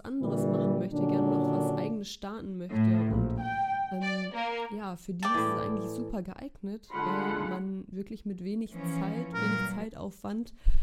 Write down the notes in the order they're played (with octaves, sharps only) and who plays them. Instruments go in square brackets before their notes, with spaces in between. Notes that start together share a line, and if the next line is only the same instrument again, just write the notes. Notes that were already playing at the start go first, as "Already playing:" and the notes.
[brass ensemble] A#2 D3 E3 G3
A#2 D3 D#3 F#3 C#4 D4
[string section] A2
A#1
G5
D5
A#3
[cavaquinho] D5 G5 A5
[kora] A2 E3
[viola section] D3 G#3 F4 F#5 B5 C6
[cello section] E3 F3 C#4
[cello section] G2 A#2 F#3 [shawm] A#4